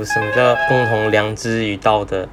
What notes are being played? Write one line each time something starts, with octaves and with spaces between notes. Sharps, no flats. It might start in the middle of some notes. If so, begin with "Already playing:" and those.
G#5
C5
C#5
E5
G#5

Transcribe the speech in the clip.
什么叫共同良知与道德？